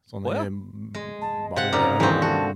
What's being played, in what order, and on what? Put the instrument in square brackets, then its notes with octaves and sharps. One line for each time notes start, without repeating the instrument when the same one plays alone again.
[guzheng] G#3
[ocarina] A5
[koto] C3 F#5 [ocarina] F5
[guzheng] G#2 C#3 A#3 [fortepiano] D5 D6 [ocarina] A#5
[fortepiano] D#2 C#6 D#6 [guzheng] D3 [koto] E3 C4
[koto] F#4 [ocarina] A5